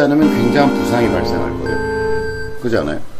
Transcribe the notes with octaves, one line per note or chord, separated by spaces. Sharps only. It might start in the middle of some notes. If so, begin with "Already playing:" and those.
A#2 G3 G#3 A#3 C4 D4 A#4
D1 G#1 G#3 A3 C4
A4 G6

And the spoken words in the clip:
않으면 굉장한 부상이 발생할 거요. 그잖아요.